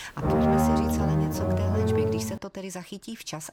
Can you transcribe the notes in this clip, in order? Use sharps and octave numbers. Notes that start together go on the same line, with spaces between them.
D#2 D#3
D#2 D#3
F#2 F#3
A2 A3